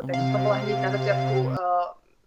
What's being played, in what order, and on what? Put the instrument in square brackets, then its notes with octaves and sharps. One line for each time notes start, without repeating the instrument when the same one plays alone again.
[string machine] C3 [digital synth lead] F5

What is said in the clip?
Mhm. Uh-huh. Takže som bola hneď na začiatku uh,